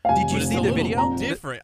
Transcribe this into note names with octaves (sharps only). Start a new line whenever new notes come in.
F5
F1 G#5
F1
A#1
A#1
F2 A#5